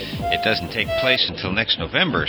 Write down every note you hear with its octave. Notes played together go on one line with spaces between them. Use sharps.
F5
E5